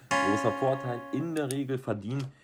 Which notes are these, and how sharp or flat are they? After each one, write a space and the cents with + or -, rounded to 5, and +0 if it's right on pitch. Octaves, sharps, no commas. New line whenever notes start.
C#4 +0 F4 +0 B5 +0